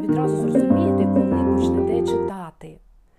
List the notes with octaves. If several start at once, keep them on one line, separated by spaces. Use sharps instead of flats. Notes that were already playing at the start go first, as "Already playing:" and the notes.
Already playing: D#4
D#3
G4
A#3
C4
G2
G4
G3
C4
F2
G4
F3
G4
F3
A#4